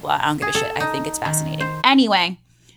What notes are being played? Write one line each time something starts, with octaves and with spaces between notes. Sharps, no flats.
G#4
A4
D#4
D#3
C5